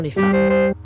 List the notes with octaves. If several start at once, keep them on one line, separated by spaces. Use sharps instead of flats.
G3 G4
C5
C5